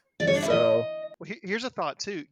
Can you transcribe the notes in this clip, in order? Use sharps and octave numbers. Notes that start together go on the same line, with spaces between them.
D5
C#5
D4
E4
D#5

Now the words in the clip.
So Well, here's a thought too.